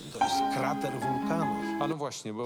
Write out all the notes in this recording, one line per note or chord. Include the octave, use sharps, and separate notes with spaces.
C#4 G5
G#3
G#4
E4
C#4 G#5
G#3
G#4 G#5
E4